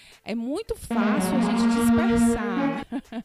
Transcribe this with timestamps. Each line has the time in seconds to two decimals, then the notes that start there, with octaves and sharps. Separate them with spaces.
0.90 A#3
1.01 G#3
1.17 F#3
1.32 A#3
1.43 G#3
1.53 A#3
2.57 C#4